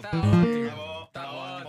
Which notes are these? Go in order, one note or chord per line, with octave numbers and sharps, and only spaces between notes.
E3
G#2
F3
A#3